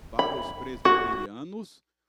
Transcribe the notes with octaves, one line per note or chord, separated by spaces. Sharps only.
B5
F#4